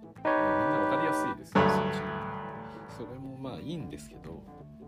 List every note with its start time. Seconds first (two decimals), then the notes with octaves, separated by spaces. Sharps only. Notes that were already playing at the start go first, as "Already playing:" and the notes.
0.25 D#4 G4 B4 C#5
1.55 D2 G2 F#3 A3